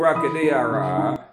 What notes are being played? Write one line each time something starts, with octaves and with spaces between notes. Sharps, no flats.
E3 B5 D#6
D#4
C#3
D#4